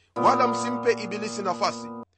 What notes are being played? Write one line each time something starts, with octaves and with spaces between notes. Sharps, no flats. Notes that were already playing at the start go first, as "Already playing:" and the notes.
A#2 B3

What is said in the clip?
wala msimpe ibilisi nafasi.